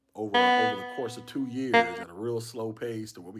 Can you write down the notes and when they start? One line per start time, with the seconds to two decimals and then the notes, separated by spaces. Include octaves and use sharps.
0.34 B3
1.74 A#3